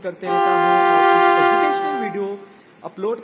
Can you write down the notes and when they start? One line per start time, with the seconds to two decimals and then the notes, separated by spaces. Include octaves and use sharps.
0.28 F4 G4